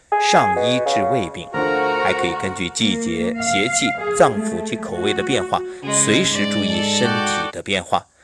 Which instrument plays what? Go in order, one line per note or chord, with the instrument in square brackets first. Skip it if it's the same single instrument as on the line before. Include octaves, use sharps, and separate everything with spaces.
[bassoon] G#4
B2
C#3
[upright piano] D2 D3 F4 [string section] F#4 [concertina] A#4 A#5 [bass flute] C5
[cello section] A#3
F5
G#4
A3
F#4
[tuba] C#3 [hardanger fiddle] G#3 D#5
[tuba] G#2 [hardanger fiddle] D5
[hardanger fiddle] A4 D5
[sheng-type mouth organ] F#4 G5 D6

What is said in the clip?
“上医治未病”，还可以根据季节、邪气、脏腑及口味的变化，随时注意身体的变化，